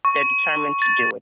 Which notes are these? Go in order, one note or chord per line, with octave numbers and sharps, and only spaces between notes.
C#6
A6